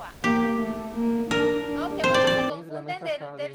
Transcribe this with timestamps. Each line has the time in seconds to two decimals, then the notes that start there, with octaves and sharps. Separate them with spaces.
0.24 A#3 G4
0.60 A3
0.95 A#3
1.31 D4 A#4
1.67 D4
2.03 C4 C5
2.14 D5
2.27 D5